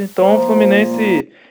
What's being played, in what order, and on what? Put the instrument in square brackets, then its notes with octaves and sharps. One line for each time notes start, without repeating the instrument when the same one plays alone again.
[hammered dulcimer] A#3 [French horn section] C5
[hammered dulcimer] F3
A#2
A#2
A#3